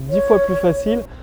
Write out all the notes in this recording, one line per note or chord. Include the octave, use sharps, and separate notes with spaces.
C#5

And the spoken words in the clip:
dix fois plus facile,